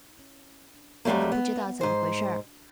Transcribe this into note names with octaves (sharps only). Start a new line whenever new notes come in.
F2 F#3 G3 A3 A#3
B3
G#2 C5